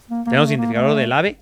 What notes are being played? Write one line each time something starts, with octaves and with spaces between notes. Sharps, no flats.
A#3
A#3
A#3
A3
A#3
A3